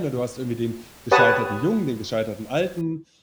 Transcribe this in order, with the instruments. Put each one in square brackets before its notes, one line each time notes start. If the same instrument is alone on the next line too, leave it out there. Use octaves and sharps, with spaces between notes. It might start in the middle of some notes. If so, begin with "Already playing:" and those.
[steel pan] G4 B4 C#5 F#5 A5 D#6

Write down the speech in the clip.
Ne? Du hast irgendwie den gescheiterten Jungen, den gescheiterten Alten,